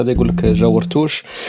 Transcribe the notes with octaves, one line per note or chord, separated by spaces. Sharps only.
F3
F3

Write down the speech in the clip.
هذا يقول لك جاورتوش